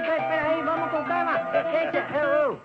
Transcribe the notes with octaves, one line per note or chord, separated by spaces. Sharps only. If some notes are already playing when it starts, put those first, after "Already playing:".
Already playing: E4
C3 G5
D4
C3 G5
A5
C4
G5
F3 E5
E5
E4
F4
B2 F4
E4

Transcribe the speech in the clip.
Espera aí, vamos com calma. Eita, eu, eu.